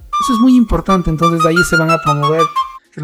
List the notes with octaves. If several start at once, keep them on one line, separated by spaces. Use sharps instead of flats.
D6
C#6
D6
D6
D#6
F6
F6
E6
D#6
C#6
D6
C6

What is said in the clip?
Eso es muy importante, entonces de ahí se van a promover que